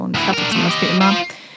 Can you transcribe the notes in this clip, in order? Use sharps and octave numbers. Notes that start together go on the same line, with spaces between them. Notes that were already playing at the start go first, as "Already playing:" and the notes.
D2 E3
D4 A#4
F3 A3
G4 D#5
F4 C5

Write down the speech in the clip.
Und ich hatte zum Beispiel immer,